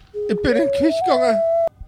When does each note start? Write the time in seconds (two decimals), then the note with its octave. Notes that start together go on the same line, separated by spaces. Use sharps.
0.14 G#4
0.51 C#5
0.89 E5
1.01 F#5
1.13 E5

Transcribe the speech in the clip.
Ich bin in die Küche gegangen